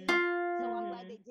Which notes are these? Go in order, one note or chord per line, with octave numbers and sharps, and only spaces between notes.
F4